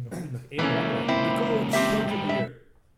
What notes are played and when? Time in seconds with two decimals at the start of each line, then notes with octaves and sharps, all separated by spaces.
0.59 C#2 E3 A3 A#3 C#4
1.08 C4 E4
1.73 C4 G4 E5
2.07 G#2 G3
2.29 E5